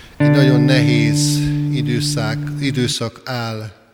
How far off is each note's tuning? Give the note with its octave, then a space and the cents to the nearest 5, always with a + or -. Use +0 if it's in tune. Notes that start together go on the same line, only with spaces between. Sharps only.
D3 +0 D5 +0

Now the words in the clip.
egy nagyon nehéz időszak, időszak áll